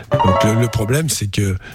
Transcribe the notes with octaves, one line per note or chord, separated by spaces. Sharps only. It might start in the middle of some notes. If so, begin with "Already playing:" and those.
D5
A#5
C#5
E5